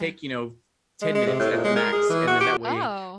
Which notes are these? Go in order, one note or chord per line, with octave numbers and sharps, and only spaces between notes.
G#3
G#3
C3
A2
A#2
G#3
A#4
G#4
E3
F#4
G4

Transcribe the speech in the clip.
take you know 10 minutes at the max and then that way oh.